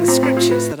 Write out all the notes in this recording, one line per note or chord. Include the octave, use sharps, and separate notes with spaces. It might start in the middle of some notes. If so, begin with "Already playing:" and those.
Already playing: A2 F4
C4
C4
F4
B4